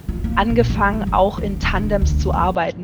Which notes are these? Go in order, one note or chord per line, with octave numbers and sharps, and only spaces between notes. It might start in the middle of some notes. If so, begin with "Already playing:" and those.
F4
A#3
A#1
G#3
G3
F#1
D2
D1
D3
D2
A#3
C#2